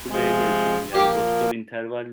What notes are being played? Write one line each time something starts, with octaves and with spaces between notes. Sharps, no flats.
C3 F3 G#3
A#2 F3 A#3 G4